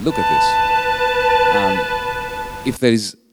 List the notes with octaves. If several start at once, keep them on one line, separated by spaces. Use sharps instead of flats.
B4 A5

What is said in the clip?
Look at this. Um, if there is